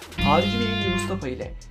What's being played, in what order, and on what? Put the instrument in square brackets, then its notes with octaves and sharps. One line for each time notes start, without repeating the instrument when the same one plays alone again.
[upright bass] G2 G3 [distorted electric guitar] F4